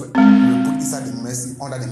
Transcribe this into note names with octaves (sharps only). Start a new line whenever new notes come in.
G#3 C4